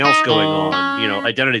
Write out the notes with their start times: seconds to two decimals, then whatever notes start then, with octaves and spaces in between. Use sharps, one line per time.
0.05 D#4
0.30 D#3
0.72 C#4